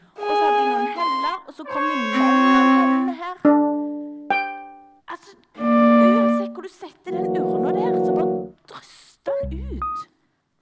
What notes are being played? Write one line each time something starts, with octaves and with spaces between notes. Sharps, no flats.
G#4 G#5
C6
C5 C#5
C4
D4
G5
A#3 D5
D2 E3 F#3 A#3 F#4
C#5
C2
D#6